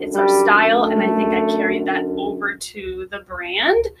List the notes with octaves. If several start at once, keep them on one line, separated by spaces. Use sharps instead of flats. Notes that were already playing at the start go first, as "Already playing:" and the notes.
Already playing: F#2 D3
G3
A3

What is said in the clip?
It's our style, and I Mhm. think I carried that over to the brand.